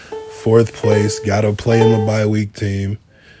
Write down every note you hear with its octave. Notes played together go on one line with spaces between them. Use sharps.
A4
A#4
A4
G4
A4
G4